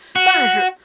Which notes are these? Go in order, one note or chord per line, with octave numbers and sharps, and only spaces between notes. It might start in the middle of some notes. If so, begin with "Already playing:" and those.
F#4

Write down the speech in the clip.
但是